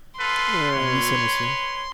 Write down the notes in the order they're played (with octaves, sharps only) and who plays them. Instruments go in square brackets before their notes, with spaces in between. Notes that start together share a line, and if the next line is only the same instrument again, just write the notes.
[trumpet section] F4 A4 B4 [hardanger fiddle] C6
[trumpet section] B4 C#5